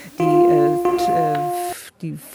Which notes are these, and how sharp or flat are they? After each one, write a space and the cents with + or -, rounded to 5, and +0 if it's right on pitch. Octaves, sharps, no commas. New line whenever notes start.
F4 +5
F4 +20